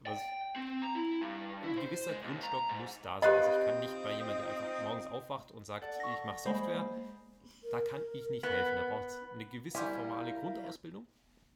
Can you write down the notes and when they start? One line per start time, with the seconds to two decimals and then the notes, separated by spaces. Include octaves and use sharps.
0.07 G5
0.56 C4
0.82 A#5
0.95 E4
1.21 G2
1.64 E4
1.78 C5
2.09 G#3
2.22 D#2
2.43 A#5
2.69 G#2
3.22 C4 D#4 F4 G4 B4 D#5 F5 B5
5.81 A4 D5 F#5
6.00 C#6 A#6
6.46 G#3 A#3 C5 B5
7.64 A#4
8.43 B3
9.75 G3 E4 F4 A#4 F5 G#5